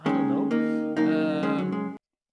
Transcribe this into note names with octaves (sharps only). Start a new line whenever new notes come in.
D#2 D#3 G#3 C#4
A#3 D#4
F#2 C#3 A#3 D#4
G#3 C#4
F#3
G#3